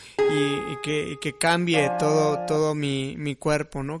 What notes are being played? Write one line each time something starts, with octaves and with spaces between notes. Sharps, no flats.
G#4
F3 D4 G#5